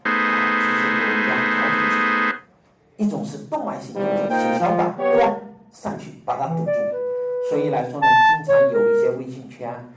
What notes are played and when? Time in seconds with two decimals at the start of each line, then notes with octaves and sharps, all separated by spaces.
0.05 A3 B3 D#4 G#4 C5
3.94 G#1 G#2 E3 G3
4.29 A#3 D#4 F4 C5 G5
4.59 F3 F4
4.98 B3 G4 C#5
6.45 E3
6.67 D5
6.92 B4
8.02 A5
8.49 C#5
8.72 A#4